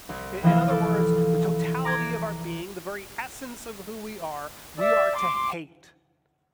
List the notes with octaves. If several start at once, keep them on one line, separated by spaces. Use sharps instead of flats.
C2
C3 E3 F3 A#3 E4 F4
A4 D6
A#5 D6 F#6 G#6
D5 E5
C6 D6